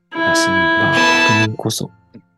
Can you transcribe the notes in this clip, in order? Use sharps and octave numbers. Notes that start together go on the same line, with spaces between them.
E4
B3 A5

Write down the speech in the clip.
羅針盤悪人こそ